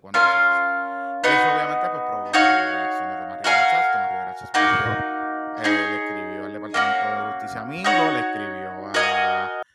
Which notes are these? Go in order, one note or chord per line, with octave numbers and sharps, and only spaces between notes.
C#4 F4 A#4 F5
B3 D#4 F#4
D#4 F#4 C#5 F5
F#4 A#4 F5 G#5
A#3 D#4 F#4
D#4 G#4 C#5
A#3 C#4 F#4
D#4 F#4 C#5
F#4 A#4 D#5 G#5